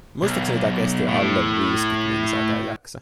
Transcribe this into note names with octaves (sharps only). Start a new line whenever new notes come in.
B1
A2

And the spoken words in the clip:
Muistaakseni tämä kesti alle 50 minsaa tämä jakso.